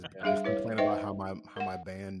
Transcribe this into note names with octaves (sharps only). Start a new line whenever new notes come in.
G3 D4 G#4 E5 F5
E4 B4 C#5
D#4 B4 C5 D#5 E5 G5
A#4 F#5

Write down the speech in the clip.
just just complain about how my how my band